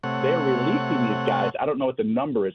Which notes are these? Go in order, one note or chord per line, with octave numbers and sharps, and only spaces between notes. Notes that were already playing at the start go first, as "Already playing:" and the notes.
C3 A3 C#5 F#5